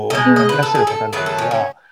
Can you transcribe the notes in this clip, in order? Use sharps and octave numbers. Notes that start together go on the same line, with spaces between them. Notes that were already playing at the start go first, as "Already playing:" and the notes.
B2 G#3 D#5
D#5
B4
A4
G#4
A4
D#3 F#3 A3 B4
A4
C#4
C#4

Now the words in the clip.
いらっしゃるパターンなんですが、